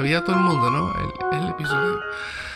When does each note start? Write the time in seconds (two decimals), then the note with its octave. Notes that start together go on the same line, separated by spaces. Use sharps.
0.17 F4
0.34 C6
0.51 C6
0.67 C#6
1.19 F#4
1.64 F#6
1.70 G#4 F6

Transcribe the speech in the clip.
vida a todo el mundo, ¿no? El, el episodio.